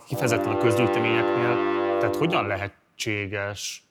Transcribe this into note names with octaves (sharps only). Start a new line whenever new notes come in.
G2 F4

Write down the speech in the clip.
kifejezetten a közgyűjteményeknél, tehát hogyan lehetséges